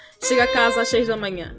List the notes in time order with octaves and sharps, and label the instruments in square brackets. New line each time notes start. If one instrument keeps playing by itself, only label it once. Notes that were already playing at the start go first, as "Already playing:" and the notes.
[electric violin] C5